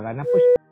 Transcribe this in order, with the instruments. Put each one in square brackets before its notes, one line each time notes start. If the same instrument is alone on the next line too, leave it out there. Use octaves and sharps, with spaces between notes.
[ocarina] B4